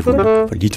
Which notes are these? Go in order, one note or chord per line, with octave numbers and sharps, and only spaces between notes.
B3
C#4
G3
A3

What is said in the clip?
Vous, le dites.